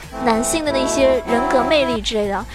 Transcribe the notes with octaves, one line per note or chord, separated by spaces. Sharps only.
E3 A3 C4
B2 A3 E4
F#3 C4 E4
E4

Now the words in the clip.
男性的那些人格魅力之类的。